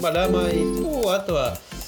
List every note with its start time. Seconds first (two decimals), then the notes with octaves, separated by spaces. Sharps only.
0.23 G3 C4 F4 A4
0.60 G3 C4 F4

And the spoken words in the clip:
まあラマイとあとは